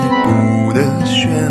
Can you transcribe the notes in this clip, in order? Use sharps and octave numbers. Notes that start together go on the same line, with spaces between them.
C#3 F#3 B3 D#4 B5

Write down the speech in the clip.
布的旋